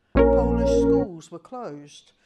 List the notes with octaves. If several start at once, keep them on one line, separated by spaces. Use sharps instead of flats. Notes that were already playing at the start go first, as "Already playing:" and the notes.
A#1 C#4 A#4